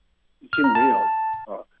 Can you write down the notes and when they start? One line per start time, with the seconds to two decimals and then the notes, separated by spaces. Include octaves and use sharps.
0.53 F6
0.64 A#5
0.75 A5